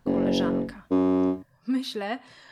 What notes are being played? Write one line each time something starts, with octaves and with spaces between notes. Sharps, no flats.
F#1
F#2